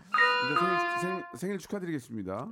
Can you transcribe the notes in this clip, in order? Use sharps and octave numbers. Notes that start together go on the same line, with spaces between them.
B4 D#6 F6 A#6
F4 D#6